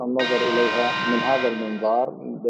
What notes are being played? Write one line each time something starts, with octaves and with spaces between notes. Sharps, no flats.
D#4 F4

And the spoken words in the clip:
النظر إليها من هذا المنظار